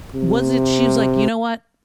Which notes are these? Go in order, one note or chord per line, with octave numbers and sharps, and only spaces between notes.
C3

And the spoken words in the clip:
Was it she was like, "You know what?